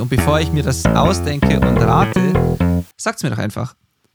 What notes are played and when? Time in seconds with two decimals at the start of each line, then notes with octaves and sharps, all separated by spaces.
0.18 E2
0.85 A1
1.04 F2
1.42 C2
1.62 B1
1.76 E1
2.02 A2
2.16 F#3
2.34 E1
2.60 F2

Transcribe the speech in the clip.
Und bevor ich mir das ausdenke und rate, sagt es mir doch einfach.